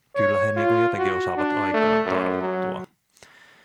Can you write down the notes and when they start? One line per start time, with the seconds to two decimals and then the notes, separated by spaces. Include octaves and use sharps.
0.15 C#5
0.57 F4
0.98 F#4
1.37 D4
1.74 A3
2.06 F#2
2.41 F#3